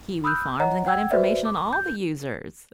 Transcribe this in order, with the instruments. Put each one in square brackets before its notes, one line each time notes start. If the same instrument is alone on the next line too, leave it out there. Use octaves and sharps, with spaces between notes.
[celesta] B5 D#6 E6 F#6 G6
C#5 D#5 F#5 A#5
F#5 G5 E6 G#6
F#4 B4 C5 D5 E5
D6
G6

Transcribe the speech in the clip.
Kiwi Farms and got information on all the users.